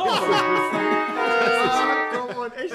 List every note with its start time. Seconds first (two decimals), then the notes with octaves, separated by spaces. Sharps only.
0.20 D#4 F#4 C#5 B5
0.71 D#4 F#4 G#4
1.15 B3 A#4 F5 F#5
1.75 D#4 G4 A4